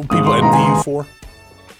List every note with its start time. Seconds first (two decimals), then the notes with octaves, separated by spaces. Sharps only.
0.10 G#1 G#2 D#3 D#6
0.26 C6
0.42 G#1 G#2 D#3 A#5
0.53 G#5
0.63 C6